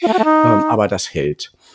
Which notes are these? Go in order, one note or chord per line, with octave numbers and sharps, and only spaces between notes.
F4
A3
F#4
A3
D#4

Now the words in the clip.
Ähm, aber das hält.